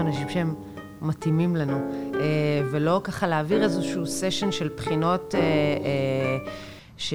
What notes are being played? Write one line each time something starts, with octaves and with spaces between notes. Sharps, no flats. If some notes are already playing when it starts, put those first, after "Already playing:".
Already playing: G2 D#3 G#3 C#5
F#5
D#5
A4
C#3 F3 A3 G#4
G4
G4
C#3 E3 G3
A4
A4
G2 D#3 F#3
C#5 D5
D#5